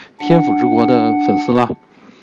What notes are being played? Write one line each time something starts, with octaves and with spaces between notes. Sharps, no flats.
D4 F#5